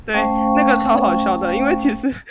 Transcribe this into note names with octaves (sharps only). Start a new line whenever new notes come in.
A3 C#4 C5 F5 G5 C#6